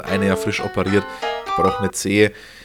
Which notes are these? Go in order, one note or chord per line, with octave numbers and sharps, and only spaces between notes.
A3 C#4 E5
F#4
C4 A4 F#5 E6
A#3 D#5 E5 G#5
G4 D6
B4 D#6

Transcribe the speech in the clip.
Eine ja frisch operiert, gebrochene Zehe,